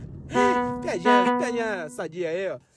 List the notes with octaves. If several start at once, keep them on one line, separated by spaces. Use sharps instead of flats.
B3
B3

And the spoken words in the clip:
piadinha, piadinha sadia aí, ó.